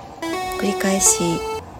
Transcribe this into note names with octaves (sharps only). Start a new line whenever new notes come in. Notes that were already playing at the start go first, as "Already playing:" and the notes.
E4
F#4
A4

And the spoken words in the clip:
繰り返し